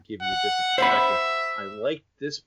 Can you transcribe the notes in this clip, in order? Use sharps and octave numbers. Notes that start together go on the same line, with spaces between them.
F#5
C5 E5 F#5 B5